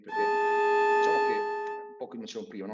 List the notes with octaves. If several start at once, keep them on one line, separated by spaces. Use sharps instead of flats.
G#4 A5